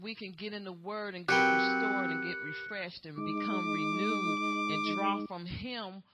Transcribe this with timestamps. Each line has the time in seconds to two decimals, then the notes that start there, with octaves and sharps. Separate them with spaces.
1.29 F#3 C4 G4 A#4 B4 G5 F#6 C#7
3.18 G#3 D#4 D6